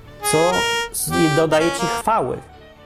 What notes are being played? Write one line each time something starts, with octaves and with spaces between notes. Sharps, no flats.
G#4
A#4
G4
D#4
C#4
A#3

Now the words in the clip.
co dodaje ci chwały.